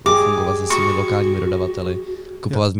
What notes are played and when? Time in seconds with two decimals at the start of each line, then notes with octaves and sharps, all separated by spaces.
0.06 G4 G#4 D6
0.70 F#4 C#6